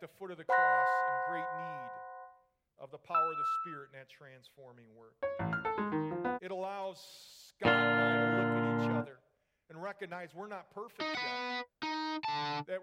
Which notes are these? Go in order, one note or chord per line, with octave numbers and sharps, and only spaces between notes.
C5 F#5 B5 C6 F#6 A#6
E6
C#5
A1
F6
A4
G#3
D#3
F3
B3
A#2 D3 F4
D#4
B4 F#5
D#4
D3 A5